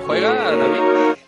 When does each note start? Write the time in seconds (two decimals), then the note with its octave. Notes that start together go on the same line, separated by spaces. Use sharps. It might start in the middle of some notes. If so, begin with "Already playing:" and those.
Already playing: C#4 F#4 A4 C#5
0.45 A#3 D#4 F#4 A#4 C#5